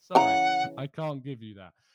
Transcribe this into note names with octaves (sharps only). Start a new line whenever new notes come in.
C#3 E3 F#5 A#5